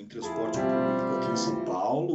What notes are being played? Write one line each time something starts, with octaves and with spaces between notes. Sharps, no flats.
F3 E4 F4 G#4 A5
B2 G3 C4 G4 E5
E3 F4